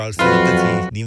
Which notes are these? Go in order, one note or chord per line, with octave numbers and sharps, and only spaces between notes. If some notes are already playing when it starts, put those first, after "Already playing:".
F2 F#3 F4 F#4 B4